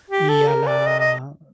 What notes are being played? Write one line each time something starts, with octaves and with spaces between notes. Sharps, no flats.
G4
A4
A#4
D5
D#5
D#5